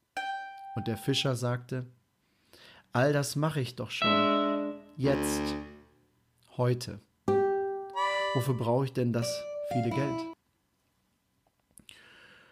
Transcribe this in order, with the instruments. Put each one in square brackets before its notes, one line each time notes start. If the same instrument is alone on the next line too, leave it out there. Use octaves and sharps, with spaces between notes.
[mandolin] G5
[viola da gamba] G#3 D4 [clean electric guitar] E5
[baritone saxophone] D2
[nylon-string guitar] G4
[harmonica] D5 B5
[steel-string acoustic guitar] D5
F5
E4